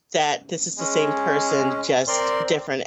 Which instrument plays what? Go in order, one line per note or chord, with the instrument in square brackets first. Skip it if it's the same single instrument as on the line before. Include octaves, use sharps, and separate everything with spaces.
[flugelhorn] G#3 [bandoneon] C#4
[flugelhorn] C4 [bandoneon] A#4 D5 C6